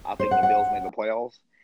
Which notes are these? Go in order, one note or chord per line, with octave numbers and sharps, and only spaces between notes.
C5
F#5
F#5